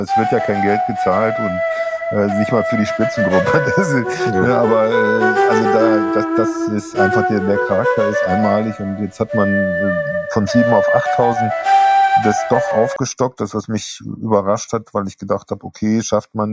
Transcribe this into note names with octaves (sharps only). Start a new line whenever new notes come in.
G5
F#5
E5
G5
F#5
F#5
E5
F#5
E5
E5
E5
D5
C#5
B4
F#4
F#4
F#4
G4
A4
B4
F#4
G4
A4
G4
E4
F#4
F#4
A4
B4
C#5
B4
C#5
D5
F#5
E5
D5
E5
D5
F#5
G5
F#5
E5
G5
F#5
E5
D5
D5
C#5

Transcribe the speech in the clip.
Es wird ja kein Geld gezahlt und äh, nicht mal für die Spitzengruppe. Das, ja. ne, aber äh, also da, das, das ist einfach der, der Charakter ist einmalig und jetzt hat man äh, von sieben auf achttausend das doch aufgestockt, das was mich überrascht hat, weil ich gedacht habe, okay, schafft man